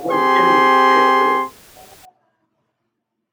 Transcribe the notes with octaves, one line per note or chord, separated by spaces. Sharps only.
C4 G4 G#4 C6